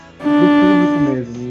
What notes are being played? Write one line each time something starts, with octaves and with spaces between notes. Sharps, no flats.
D4